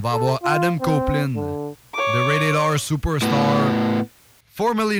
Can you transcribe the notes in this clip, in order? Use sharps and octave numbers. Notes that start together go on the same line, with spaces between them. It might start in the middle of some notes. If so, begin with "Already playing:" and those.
A4
F4
C4
D3
C#5 D6
A2 B3